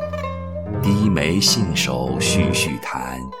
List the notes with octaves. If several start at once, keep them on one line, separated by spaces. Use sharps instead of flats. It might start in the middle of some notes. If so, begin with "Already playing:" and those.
Already playing: F2
G#2
C3
D3
G3
G3
F3
F3
A#2
G2
F2
G2
A#2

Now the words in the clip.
低眉信手续续弹，